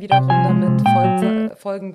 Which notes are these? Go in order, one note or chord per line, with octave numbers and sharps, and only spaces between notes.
C3 G5
F3 G#5
G#3
C3
A#2 G5
F#3
A3